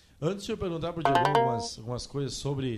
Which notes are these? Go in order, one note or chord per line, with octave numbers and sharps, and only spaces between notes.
C#3
F3
G3
A#3